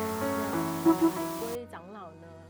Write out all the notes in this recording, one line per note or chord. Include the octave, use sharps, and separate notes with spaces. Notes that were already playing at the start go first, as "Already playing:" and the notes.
Already playing: F#2 A3
C#4
E3
F#3 E4
E4
E4